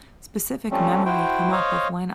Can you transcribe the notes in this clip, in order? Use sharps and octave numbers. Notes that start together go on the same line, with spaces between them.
F3 G3 A3 C4 C#4
E4 F#4 C5 G5
C5 C#5 D#5 F5